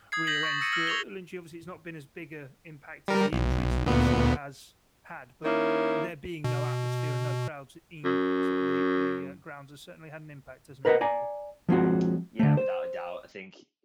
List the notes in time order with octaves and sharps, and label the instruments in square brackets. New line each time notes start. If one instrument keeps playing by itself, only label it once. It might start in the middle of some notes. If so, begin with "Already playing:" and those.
[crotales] D#6 G#6 C7
G6 A#6 B6 F#7
C#6 A6
E6 A#6 C#7 D#7
E6 F6 A#6 C#7 F#7
C#6 G#6 F7 G7
[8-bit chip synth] G3 A#4
B1
D2 A#2 B3
[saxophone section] D#3 A#3 C#4 E4
[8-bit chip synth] B2
[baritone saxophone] F#2
[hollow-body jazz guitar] A#4 B4 D#5 F5 F#5
D5 G#5 A#5
F3 G#3 C4 F#4
D3 A3
C5